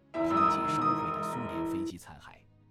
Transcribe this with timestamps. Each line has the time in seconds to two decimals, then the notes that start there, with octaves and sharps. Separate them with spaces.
0.14 E2 E5
0.30 E1 E6
0.37 D#6
0.48 E1
0.64 D#3
0.81 E1 D#6
0.98 E1
1.16 E1
1.32 E1
1.50 E3